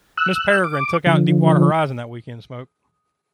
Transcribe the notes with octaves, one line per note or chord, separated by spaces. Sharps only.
E6 F#6
D6
D3 F3